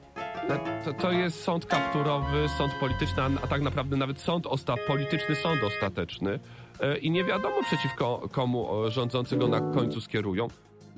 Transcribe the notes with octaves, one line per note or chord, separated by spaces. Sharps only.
G#4 A4 E5 F5
G4 F5
E3 G#4 C#5
A2 A4 F5
A#2 G#3
A3 A#3
A3 C#4 F4 F5
D2 B5 G6
F1 F#2
G#4 D#5
C5
C5 F5 A#5
D5
A3 A#3 C#4 D4 F#4 B4
D#3 F#4 A4
A3 D4